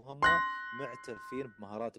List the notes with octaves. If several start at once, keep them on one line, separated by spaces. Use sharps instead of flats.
C6 F#6 A#6